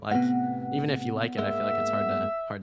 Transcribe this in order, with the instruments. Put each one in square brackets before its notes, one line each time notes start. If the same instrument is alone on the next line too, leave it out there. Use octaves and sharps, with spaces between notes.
[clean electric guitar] A2 C3 [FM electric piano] B3 F#5
[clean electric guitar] G#2 G#3 A#3 [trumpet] E5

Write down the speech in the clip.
Like, even if you like it, I feel like it's hard to hard